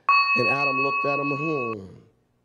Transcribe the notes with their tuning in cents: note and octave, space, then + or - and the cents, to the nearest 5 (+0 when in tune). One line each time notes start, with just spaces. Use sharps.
C#6 +15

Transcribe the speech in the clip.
And Adam looked at him, hmm,